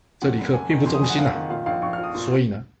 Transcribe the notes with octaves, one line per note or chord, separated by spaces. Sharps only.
F2 F#5
F#1
F#1 G#5
D#3
F2 C6
D#6
F#1 G#5
F#5
F#1 F5
D#3
A#2 F5
A#1 F5
A#1 C#6
F6
F3
D#6
A#2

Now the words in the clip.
这李克并不忠心呐，所以呢，